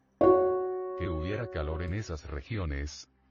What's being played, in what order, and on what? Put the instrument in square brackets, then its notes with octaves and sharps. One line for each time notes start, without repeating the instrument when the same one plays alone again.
[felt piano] F#4 C#5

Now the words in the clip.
Que hubiera calor en esas regiones?